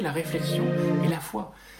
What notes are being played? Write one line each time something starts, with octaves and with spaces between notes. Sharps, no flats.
D3 F3 A#3 C5 D#5
A4 C5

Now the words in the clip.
la réflexion et la foi.